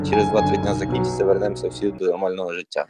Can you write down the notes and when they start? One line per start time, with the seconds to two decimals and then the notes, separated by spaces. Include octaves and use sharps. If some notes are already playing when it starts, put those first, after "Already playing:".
Already playing: F#1 F#2 D3
0.12 F#1 G#5
0.38 F#2 D3 G#5
0.63 B1
0.89 B2 F#3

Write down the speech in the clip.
Через 2-3 дня закінчиться, вернемося всі до нормального життя.